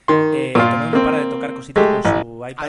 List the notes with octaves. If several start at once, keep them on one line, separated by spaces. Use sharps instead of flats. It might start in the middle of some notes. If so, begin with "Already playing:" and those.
D#3 C6
A#2 F4
A#3 C4
G#3 A3 G4
A1